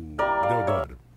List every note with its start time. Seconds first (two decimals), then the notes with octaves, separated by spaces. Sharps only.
0.18 G3 A#3 E4 A#4 D5
0.43 D5 F5
0.67 C#5 E5